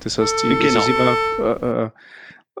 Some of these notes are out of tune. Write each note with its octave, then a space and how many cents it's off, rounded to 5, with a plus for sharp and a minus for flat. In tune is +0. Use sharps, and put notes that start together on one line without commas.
A4 +20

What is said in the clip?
Das heißt, genau. es ist immer äh, äh,